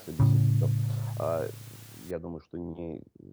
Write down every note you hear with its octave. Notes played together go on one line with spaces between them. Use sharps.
A2 C#3